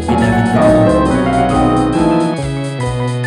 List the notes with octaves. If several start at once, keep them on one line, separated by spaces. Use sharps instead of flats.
A#2 F#3 A#3 G#5
F#5
D#3 F#3 C4 D#5
C5
C3 F#3 C4
C#5
F5
F#5
D#3 G#3 C4 D#6
F3 A#3 D#4